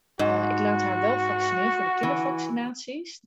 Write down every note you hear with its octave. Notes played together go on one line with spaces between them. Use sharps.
G#2 F#4
E3